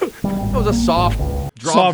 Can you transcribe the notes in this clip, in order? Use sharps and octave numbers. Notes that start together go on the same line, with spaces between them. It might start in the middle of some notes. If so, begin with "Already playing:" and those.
G3
G#1
A#1
A#3
G#1
C#2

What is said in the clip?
That was a soft draw.